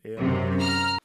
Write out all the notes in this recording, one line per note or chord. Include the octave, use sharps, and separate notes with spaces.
F#2 C3
A#5 F6